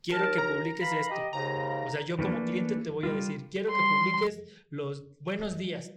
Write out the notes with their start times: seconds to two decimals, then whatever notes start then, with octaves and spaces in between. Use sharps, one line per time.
0.12 D#2 A#4 A5
0.38 A#5
0.80 B4 F5 B5
1.10 G4 D#5
1.33 D#2 G#2 C#3 A#5
2.19 E3 A3 A#3 D4
3.03 G3 F4
3.67 G3 C6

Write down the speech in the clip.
Quiero que publiques esto. O sea, yo como cliente te voy a decir, quiero que publiques los buenos días